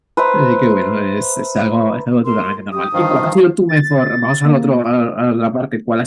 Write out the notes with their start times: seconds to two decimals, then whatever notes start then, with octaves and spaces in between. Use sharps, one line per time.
0.17 B4 C5 E5 A#5
2.25 A#4 C6
2.72 G4 D#6
2.93 G2 D#3 F3 F5
3.69 A6
4.45 A#3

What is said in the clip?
Así que bueno, es, es, algo, es algo totalmente normal. ¿Y cuál ha sido tu mejor, vamos al otro, a, a la parte, cuál ha